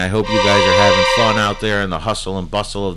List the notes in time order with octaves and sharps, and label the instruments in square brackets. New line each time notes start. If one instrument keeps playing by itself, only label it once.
[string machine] C5 A#5 B5 D6 B6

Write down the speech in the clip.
I hope you guys are having fun out there in the hustle and bustle of